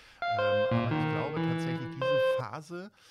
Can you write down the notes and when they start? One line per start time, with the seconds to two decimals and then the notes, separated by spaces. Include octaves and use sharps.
0.22 F5
0.39 C5
0.71 A#2
0.91 D#3
1.37 E3
2.02 C5